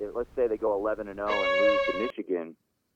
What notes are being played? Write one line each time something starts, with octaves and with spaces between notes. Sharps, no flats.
C#5